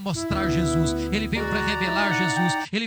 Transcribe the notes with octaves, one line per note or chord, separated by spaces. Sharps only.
E4
D2 B3
G#3 F#4 D5 A#5
D#4 E4
F#5
G5